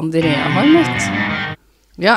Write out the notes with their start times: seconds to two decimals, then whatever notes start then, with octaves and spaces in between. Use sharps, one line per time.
0.23 C3
0.36 D3
0.50 C3
0.63 F3
0.77 B2
0.95 G2
1.13 G#2
1.31 D#3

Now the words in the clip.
Andrea har møtt. Ja,